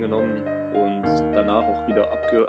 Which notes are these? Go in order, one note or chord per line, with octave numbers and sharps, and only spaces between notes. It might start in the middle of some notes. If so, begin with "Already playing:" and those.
Already playing: G2 D3
C5
D#5
F5
D#2 D#3 F5
D#5
F5
D#5
D#5
D#5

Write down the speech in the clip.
genommen und danach auch wieder abge